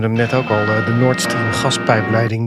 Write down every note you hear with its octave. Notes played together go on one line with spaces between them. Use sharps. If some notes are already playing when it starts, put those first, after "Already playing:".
D#2 F4 E7 G7
C2 F2 D#6 F6 A#6
A#6 C7
A#2 D#6 A#6 D7
F#4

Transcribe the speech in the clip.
hem net ook al. De Nord Stream gaspijpleiding